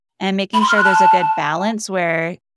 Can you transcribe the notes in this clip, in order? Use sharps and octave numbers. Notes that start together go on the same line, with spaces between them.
B5
C6
F6
F#6
A5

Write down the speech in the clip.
and making sure there's a good balance where